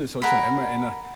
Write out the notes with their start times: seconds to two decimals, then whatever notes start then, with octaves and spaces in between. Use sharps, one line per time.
0.22 A#4 F#5 G#5 B5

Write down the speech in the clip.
Es hat schon einmal einer